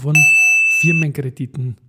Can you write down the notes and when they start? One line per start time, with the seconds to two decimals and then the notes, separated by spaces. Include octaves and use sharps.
0.15 E7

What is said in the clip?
von Firmenkrediten